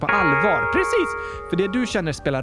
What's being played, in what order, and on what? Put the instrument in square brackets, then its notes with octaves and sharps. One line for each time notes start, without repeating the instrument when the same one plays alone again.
[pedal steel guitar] G#4 A#4 C#5